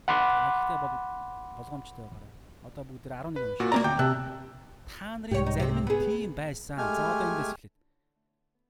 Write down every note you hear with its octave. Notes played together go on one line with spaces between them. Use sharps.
F#5 B5 C6 D6 F#6
B4
A#2 F#4
A#3 C#4 D5 A#5
D2 G5 D6 G6
C3 A5 E6 F#6
C2 G#2 G4 C#5
D#4
C3 C4
B3 G#4
G#3 A3 G4 G#5 F6